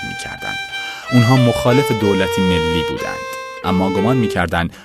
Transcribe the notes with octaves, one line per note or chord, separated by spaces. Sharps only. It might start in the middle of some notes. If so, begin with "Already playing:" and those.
Already playing: G5
G5
G5
E5
D5
A4
A#4
C5
A4
G4